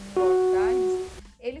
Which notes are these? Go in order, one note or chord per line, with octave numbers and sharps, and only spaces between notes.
F#4